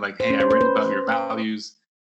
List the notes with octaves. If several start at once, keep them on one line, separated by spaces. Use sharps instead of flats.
C5
C#4
C5
C5
B4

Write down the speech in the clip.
like hey i read about your values.